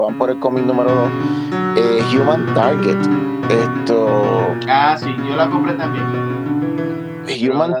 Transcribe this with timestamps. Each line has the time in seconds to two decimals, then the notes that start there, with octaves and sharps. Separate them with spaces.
0.08 C#3
0.56 C#3
0.72 C#3
0.88 B2
1.04 C#3
1.20 D3
1.52 F#3
1.84 G3
1.99 B2
2.16 A#2
2.47 B2
2.63 G3
2.79 G3
2.90 G3
3.00 D3
3.11 C#3
3.43 B2
3.59 B2
3.75 C#3
4.07 B2
4.23 B2
4.38 A#2
5.02 B2
5.18 C#3
5.35 C#3
5.51 D3
5.66 C#3
5.82 B2
5.97 B2
6.14 B2
6.30 C#3
6.46 D3
6.62 E3
6.78 E3